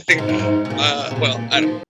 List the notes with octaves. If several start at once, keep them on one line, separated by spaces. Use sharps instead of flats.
C3
G#2
F#2
G#2
C3
A#2
C#3
C3
A#2
A#2
D#3
F3